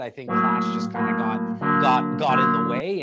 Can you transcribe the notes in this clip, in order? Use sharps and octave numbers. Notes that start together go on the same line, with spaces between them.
A2 F#3 A#3
A2 F#3 A#3
D3 F#3 A#3
D3 F#3 A#3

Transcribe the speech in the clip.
I think class just kind of got got got in the way.